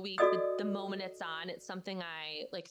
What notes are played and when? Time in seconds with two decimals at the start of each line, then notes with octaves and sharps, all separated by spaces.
0.18 F#4 A4 D5 D#5 D#6 E6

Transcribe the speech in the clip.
week the, the moment it's on. It's something I like